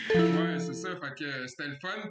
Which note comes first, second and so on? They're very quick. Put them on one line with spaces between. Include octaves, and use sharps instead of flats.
A4 F3 E4